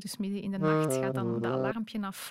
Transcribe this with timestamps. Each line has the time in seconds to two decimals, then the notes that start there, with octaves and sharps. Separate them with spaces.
0.58 D#3
0.89 C3
1.13 C3
1.20 A#2
1.40 A#2
1.50 C3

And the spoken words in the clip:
Dus midden in de nacht gaat dan dat alarmpje af.